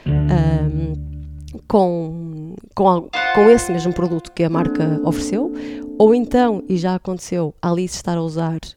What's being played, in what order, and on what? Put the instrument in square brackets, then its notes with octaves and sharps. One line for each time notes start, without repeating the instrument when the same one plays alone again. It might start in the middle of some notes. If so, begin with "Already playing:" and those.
[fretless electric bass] D2 D3
[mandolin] F4 C5 F#5
[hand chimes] A#3 C4 D4 A4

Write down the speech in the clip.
ahm, com, com, com esse mesmo produto que a marca ofereceu, ou então, e já aconteceu, a Alice estar a usar.